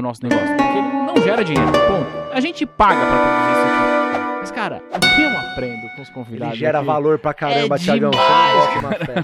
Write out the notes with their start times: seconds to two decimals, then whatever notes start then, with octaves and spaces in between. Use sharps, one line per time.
0.31 D4
0.59 C#4
1.16 A#4
1.56 D#2
1.74 D5
2.89 B3 D4 E4 A#4 B4 D5
5.02 F#5
8.14 B4 C5 E5 F#5 G#5 A#5 B5 E6